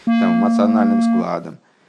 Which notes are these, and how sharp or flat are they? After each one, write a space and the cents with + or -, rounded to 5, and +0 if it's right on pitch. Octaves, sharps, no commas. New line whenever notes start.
A#3 -20